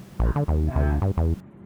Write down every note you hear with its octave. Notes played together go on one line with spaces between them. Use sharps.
A#1
D3
D#2
D2
G2
E2